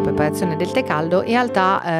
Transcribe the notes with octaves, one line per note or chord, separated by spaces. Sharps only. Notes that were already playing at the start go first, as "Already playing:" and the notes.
Already playing: G2 D3 G3 A3 D4 G4
A3
A3
C4
C4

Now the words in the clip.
preparazione del tè caldo. In realtà